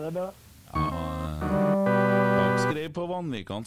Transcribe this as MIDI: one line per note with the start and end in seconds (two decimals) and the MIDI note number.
0.75 0.89 39
0.75 0.89 85
0.91 1.26 60
1.41 1.74 50
1.41 1.74 51
1.41 1.74 54
1.41 2.75 55
1.86 2.71 47
1.86 2.71 67
1.86 2.71 71